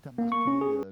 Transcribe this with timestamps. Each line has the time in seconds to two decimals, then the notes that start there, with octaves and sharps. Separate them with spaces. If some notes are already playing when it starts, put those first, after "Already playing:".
0.18 A#3
0.32 C#6
0.47 C#4
0.61 G#4